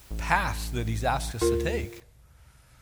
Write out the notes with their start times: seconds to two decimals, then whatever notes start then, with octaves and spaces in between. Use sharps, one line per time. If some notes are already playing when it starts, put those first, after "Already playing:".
0.11 A1
1.41 D2 F4 A#4